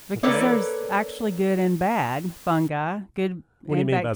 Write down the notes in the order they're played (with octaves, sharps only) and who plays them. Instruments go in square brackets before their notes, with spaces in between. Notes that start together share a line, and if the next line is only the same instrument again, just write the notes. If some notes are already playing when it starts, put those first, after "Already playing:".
[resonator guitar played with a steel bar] A#3 C#4 A4 B4 C#5 D5